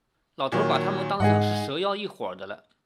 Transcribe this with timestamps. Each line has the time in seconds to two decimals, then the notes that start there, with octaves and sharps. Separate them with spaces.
0.52 A#2 D#3 F#3
1.20 G#2 G#4 D#5 F#5